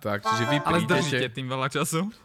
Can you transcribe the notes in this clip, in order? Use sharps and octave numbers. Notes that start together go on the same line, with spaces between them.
A3 E5 G5
D4 F4
A3
D4 F4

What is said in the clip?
Tak, čiže vy Ale zdržíte prídete, tým veľa času.